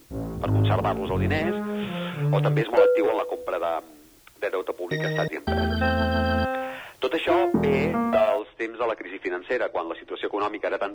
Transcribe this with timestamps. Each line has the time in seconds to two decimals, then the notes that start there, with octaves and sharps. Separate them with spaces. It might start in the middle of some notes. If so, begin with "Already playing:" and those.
0.11 A1
0.41 G#1
0.78 A1
1.12 F#1
1.42 G#3
1.87 F3
2.18 D3
2.77 B4
4.91 D#3 A#6
5.47 E2 A3 G4 G6
5.81 C4
7.29 F4
7.54 E1
7.94 A#3
8.13 E5